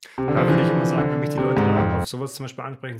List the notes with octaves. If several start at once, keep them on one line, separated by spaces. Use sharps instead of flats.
C3
D3
F3
E3
D3
C3
G#2
F2